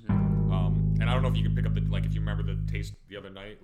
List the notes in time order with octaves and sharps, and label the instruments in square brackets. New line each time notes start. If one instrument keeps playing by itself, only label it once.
[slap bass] G#1 G3